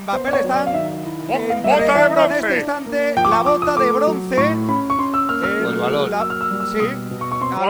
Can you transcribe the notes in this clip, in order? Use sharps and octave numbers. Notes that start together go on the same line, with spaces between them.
B3 C5
D5
C#5
F#3
D5
F5
D#3 E5
E4
B3
F5
G3 E5
D#5
E3 E5
E4
D4
A#3
F3 G5
D6
C#6
F3 D6
D#6
A3 D6
F#3
A2 C#6
C#4 B5
C#6
C#4 C6
E6
A#3 F6
F6
F#3
F#3
A#3 E6
F6
E6
G3
E6
B2 D#6
B2
C#6
C#6
C4 C6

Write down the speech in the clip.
Mbappé le están Bo- bota de entregando en bronce. este instante la bota de bronce. El- O el balón. la- sí. Al